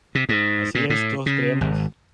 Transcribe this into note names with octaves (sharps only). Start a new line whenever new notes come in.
C3
G#2
A#2
A2
C#3
G#1